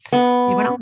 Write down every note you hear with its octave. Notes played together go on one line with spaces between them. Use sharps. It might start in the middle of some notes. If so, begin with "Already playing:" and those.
B3